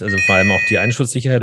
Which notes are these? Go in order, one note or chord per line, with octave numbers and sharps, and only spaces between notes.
A#6
D#7
B6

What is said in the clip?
Also vor allem auch die Einschusssicherheit.